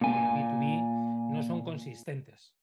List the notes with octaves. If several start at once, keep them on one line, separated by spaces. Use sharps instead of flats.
A#2 G#5